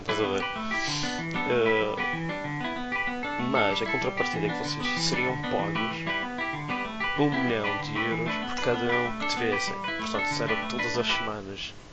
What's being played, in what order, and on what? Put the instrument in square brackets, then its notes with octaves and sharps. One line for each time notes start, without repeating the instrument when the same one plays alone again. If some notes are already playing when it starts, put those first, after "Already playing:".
[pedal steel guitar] G3 E4 B4
B3
G4 B4
A3
E4 G4
D3
B3 D4
E3
G3 B3 D4 A4
A3
E4 B4
G3
B3 G4 B4
E3
G3 D4
D3
B3 E4
B3
G4 B4
B3
D4 A4
A3
D4 A4
G3
E4 A4
G3
B3 G4
E3
B3 D4
D3
B3 G4
E3
G3 D4 A4
D3
B3 D4
E3
A3 G4 B4
E3
G3 E4 G4 B4
B3
E4 G4
D3
G3 B3 G4 B4
A3
G4 B4
D3
B3 E4 G4
G3
D4 G4 B4
D3
A3 G4 B4
E3
A3 D4 B4
B3
D4 B4
B3
D4 G4 B4
A3
D4 A4
B3
G4 B4
G3
E4 B4
A3
D4 A4
D3
A3 D4 G4 B4
A3
D4 B4
A3
E4 G4 B4